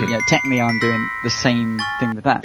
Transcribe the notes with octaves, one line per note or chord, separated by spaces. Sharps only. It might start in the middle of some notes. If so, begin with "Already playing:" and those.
Already playing: B5 D6 F#6
C#7
C7
C#7
D7
C#7
B6
C6 E6 G6 A#6
G#5 C#6 F6 A6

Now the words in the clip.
you know, technically I'm doing the same thing with that.